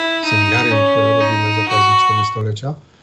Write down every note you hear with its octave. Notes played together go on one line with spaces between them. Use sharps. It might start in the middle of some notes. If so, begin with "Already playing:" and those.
Already playing: E4
D#4
C#4
D#4
F#4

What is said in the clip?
seminarium, które robimy z okazji 40-lecia,